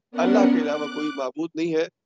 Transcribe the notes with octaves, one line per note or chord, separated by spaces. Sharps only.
B3 C#4 D4 A#4 F#5
D6 F#6